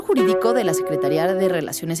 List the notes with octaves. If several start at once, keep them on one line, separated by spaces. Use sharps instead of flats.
F#4 C#5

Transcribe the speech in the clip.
jurídico de la Secretaría de Relaciones